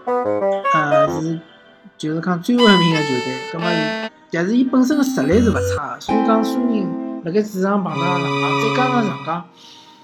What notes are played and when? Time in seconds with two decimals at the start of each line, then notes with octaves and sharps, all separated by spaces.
0.07 B3
0.25 G#2
0.41 G3
0.64 C#5
0.91 D#5
1.06 F2
2.58 B5
2.93 A4
3.61 A3
4.92 C4
5.17 C4
5.32 F2 G3
5.54 F#2 B4
6.09 A3 C4 E4 A4 G5 G#5
7.92 C#3 B5 D6 D#6